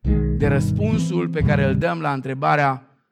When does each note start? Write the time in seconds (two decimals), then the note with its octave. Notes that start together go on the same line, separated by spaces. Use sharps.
0.04 B1 D#3 F3 G#3
0.40 G1 G2 B2 D#3
0.91 E3 B3 C4
1.40 D#2 A2 C#3 G3